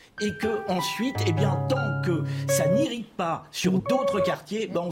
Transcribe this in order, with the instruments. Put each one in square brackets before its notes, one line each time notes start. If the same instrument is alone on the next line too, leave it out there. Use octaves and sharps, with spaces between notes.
[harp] G6
G4
B5
G#2
C#3
F6
C#5
[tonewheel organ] F#3
C#5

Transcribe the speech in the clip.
et que ensuite, eh bien, tant que ça n'irrite pas sur d'autres quartiers, ben, on